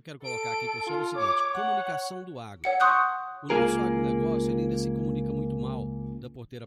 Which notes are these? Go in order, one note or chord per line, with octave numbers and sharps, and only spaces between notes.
A4 D7
F4
C#5 D6
F#5
C#5 F#5 C#7
C6 C#6 D#6 F#6 G6
C#2 C#3 A#3 F4 G#4 A#4